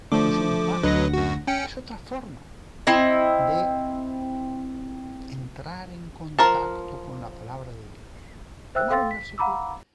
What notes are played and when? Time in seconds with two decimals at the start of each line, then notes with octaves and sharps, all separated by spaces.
0.12 D3 F3 A3 D6
0.83 D2 F#3 B4 D#5 F#5 A#6
1.13 F#2 F#4
1.47 C#4 G5 C#7
2.87 C4 E4 D#5
6.39 F3 A#4 A5
8.75 C5 E5 G5 E6 F#6
8.90 A4 F5 G5 C6 E6 A6
9.11 B6
9.38 F5 F#5 A#5 B5 D6 E6